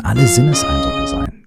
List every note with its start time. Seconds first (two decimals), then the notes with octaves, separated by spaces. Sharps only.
0.15 F3 F5
0.53 C#3 D#5
0.90 C#3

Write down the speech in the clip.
alle Sinneseindrücke sein.